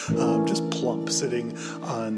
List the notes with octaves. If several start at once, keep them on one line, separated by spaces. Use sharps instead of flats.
E3 A3 C#4 A#4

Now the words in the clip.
um, just plump sitting on